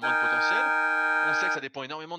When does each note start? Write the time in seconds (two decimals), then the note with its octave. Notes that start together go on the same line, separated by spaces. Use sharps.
0.03 D#4 A#4 G5 G#5